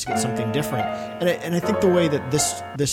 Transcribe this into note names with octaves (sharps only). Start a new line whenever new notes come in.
F#5
A2 A3 F5
D#5
D#5
F#5
F5
D#5
F#2 F3 A3 D#5
C#5
C5
C#5
F5